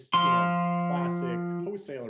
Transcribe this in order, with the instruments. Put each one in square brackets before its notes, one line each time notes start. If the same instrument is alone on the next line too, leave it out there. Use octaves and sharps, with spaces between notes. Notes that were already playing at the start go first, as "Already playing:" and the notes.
[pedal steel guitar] F3 F4 C6